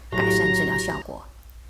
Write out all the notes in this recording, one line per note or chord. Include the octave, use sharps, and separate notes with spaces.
A2 F#3 G4 A#5